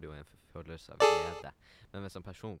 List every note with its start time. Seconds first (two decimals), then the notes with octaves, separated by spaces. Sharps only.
1.00 G#4 A4 D5